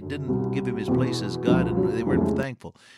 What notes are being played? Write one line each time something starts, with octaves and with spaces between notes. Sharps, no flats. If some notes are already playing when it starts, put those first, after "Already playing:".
Already playing: F#2 D3
C2 B2
E2 B2
C#2 B2 F3
F#3
F2 C#3 E3 G3
A3
G#3